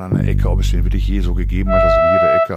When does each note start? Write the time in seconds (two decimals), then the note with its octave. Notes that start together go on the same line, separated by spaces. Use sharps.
0.12 G1
1.68 E5